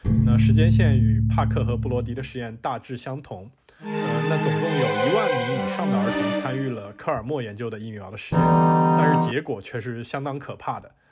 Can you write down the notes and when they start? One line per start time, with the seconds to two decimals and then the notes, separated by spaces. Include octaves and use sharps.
0.05 C#2 A2
3.79 D#3 G#3 A5
4.63 B4 C5 F#5 G5 C6
5.50 G3
5.95 D4 D#4 D5
8.32 D3 E3 G3 B3 D#4